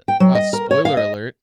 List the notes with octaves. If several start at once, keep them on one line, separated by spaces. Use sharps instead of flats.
G5
F#3
D#5
A#4
C#5
F5
D#5